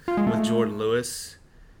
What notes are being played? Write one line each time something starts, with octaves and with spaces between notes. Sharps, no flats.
F4
G#3
A3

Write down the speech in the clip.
with Jourdan Lewis.